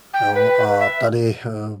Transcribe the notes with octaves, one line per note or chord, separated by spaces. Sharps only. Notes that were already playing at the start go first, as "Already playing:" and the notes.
G5
B4
E5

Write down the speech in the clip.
Jo? A tady, eh,